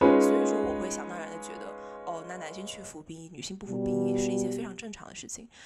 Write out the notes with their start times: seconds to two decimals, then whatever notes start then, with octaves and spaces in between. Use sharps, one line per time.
0.01 G#3 C#4 D#4 F4 G#4 B4
3.68 B2 G3